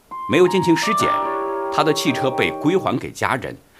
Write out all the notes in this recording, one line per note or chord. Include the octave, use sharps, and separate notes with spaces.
C6
G#5 A#5
D5 E5
D4 E4 G4 A#4
G4 C#5
D#3 G5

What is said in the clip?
没有进行尸检，他的汽车被归还给家人。